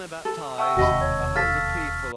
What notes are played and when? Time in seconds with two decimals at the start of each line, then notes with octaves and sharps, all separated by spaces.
0.25 A4
0.58 E5 F#5 G5 A5 C#6 E6
0.77 E1 D#2 C3 F#4 D#5 B5
1.01 C#5
1.36 A4 F5 A5 F6 A6 B6
1.85 F6